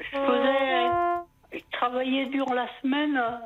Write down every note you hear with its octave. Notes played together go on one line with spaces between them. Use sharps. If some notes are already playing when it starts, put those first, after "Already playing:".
C#4
F4